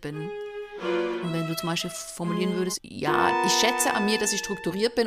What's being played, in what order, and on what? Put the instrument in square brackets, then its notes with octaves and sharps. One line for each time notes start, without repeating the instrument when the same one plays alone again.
[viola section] G#4
F3 F#3 A#3 F4 B4 D5
E5
G#3 C6
[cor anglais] B3 [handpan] F4 [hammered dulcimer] A#4 [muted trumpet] A5